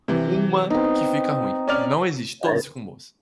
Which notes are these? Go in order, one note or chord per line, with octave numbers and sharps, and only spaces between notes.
C3 E3
B3 C4 D#4
C#4 D5 F6